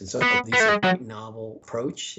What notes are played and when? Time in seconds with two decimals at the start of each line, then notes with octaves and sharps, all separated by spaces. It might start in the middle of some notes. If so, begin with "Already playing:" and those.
0.22 B3
0.53 B3
0.60 A3
0.69 G#3
0.84 F#3